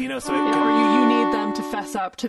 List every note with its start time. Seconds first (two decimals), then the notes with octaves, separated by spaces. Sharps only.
0.24 D4 F#4